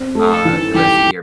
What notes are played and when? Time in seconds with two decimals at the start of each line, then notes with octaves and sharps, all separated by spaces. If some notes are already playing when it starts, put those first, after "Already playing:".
Already playing: C4
0.15 A3
0.30 A4
0.45 E3
0.74 E3 G4